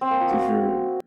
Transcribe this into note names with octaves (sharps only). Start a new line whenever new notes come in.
C4
A#3
F3
F#4